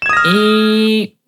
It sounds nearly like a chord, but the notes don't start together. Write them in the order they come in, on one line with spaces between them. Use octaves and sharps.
E7 G#6 D#6 A#6 F6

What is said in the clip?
i